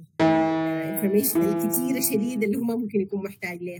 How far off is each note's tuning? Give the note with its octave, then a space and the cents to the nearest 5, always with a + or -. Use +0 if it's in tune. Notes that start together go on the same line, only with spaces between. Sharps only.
E3 -40
E3 +35